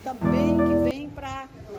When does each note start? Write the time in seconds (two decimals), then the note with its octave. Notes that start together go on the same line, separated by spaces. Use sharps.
0.21 E2 B2 G#3 D5
0.59 D5